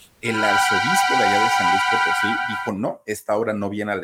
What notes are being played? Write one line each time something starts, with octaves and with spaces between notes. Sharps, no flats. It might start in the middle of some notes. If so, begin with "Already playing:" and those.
F#5 G5 B5 F6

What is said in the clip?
el arzobispo de allá de San Luis Potosí dijo, no, esta obra no viene al